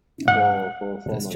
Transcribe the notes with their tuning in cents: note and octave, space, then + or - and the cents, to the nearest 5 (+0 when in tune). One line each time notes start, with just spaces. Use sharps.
F#5 -25